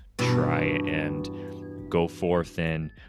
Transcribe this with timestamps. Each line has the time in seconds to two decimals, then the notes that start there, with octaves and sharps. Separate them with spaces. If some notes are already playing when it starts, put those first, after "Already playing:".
0.19 E2 G2 B2